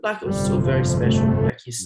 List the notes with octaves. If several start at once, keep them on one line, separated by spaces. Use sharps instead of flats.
G1 F2 C3 G3
F3
A3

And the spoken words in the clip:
Like it was still very special. Like you're hmm.